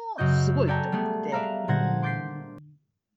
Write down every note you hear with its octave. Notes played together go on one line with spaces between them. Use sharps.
F#2 C#3 F#4 D#5 G6
A4 B4 D5 G5 G#5 A#5
G3 A3 B3 G#4
B4 D5 E5 F5 A#5
A#2 D3 C5 F#5 G#6 A#6
C6 D6 G6 A6 B6 C7